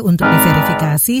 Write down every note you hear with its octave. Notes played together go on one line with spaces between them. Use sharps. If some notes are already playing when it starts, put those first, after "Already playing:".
G#1 B4 D5 A#5 F6